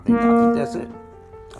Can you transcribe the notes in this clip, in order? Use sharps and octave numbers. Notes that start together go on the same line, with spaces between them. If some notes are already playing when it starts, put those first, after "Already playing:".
A#3